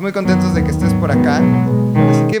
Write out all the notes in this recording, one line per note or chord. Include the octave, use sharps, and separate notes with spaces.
F#2 D#3 F#3 B3
D#2 D#3 B3
G#2 D#3 F#3 B3
G#2 D#3 F#3 B3
B2 F#3 G#3 B3
B2 G#3 B3
B2 D#3 G#3 C#4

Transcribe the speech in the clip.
muy contentos de que estés por acá. Así que